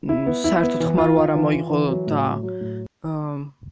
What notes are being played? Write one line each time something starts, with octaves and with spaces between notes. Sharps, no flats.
E4
B3
E4
B3
E3
F4
F4
E3
F4
E3
F#3
A2
F#3
F#3
A2